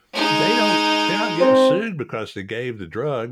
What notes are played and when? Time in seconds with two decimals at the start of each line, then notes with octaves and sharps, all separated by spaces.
0.14 G#3 D#4
1.40 C4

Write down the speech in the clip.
They don't they're not getting sued because they gave the drug.